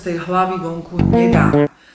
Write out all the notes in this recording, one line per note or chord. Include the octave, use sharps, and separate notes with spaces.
F#1
A#3
G#1
D3